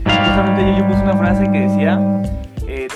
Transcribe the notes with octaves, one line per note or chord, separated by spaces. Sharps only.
G#2 F#3 G3 F5